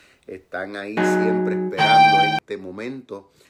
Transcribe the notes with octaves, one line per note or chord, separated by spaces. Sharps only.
F#3 D#4 G#4
A2 D#3 G5 A#5